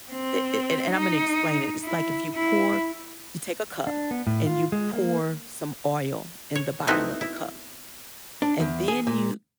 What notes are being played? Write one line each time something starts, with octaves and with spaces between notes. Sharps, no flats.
C4
D#4
E4
E4
D4
B3
A2
F4
G#3
A#3
C#5
A3 B3 C4 D#4 E4 F#4
E4
D4
E2
G#4
A#2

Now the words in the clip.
And, and I'm going to explain it. It's like if you pour, you take a cup and you pour some oil in the bottom of the cup, and then you